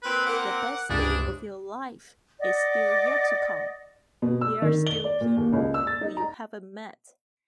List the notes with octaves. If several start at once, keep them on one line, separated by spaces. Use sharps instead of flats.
A#2 C4 B4
A#4 F#5 D6
C#2 G2 C3 G3 D4 G#4
D5 D#5 F#5
B2
E6
D#3
G7
D5
A#2
D#2
C#2
E6
A6
D#4
A#5